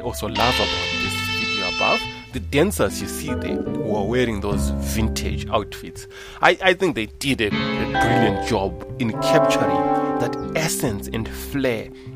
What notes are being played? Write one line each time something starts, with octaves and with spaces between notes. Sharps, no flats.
A4 A#5
F2 B3 A4 D#5 F#6
G3 G#3 C#4 D4 F#4 A4
C#3 G#3 A#3 D4 A#4
C#3 G3 A3
C#2
C#3 A3 G#4 A4
G2 E4 G5 G6
D3 C4 C#4 E4